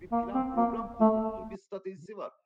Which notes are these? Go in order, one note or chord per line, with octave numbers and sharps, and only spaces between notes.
A#3
C4
A#3
A3